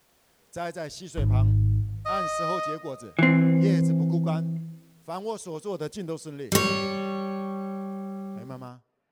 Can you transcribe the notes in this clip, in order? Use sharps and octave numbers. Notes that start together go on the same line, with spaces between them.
G#1
D#5
E3 C4
G3 C#5